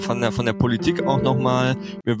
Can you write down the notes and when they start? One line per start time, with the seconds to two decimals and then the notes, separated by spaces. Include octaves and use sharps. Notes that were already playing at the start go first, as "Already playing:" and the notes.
Already playing: G3
0.79 F3
0.98 G3
1.17 A3